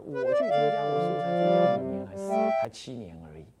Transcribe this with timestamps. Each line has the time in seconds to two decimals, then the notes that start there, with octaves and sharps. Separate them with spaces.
0.13 B4
0.23 C5
0.31 D5
0.41 E5
0.49 D3 D5 F5
0.73 D3
0.95 F3
1.18 F3
1.40 G3
1.62 C3
1.85 G3
2.07 G3
2.29 A3 E5 G5